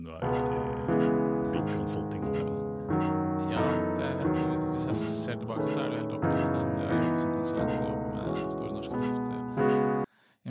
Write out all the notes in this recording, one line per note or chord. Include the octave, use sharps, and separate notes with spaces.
C#2 B2 G#3 B3
C#3 E3 G#3 B3
G#2 D#3 G#3
E2 C#3 G#3
F#2 D#3 F#3
F#2 E3 B3 D#4 A4
E2 D#3 F#3
A2 E3 G#3
D#3 A3 C#4 G#4 B4
F#2 C#3 E3 B3 D#4
E3 B3 D#4
C#2 B2 A3 D#4
E3 G#3 C#4 F#4
B2 G#3 B3
C#3 G#3 B3 F#4